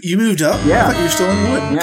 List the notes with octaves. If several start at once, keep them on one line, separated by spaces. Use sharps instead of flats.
A1 G2 G#6
D#4 E5 C#7
F#2 C7
A3